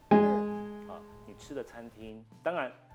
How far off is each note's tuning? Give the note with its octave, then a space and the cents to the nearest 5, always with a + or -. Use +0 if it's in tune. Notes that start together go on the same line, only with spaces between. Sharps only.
G#3 +0 G#5 -10